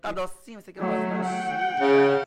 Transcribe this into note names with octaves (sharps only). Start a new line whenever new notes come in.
F#3 A3
F#5 G5
C#3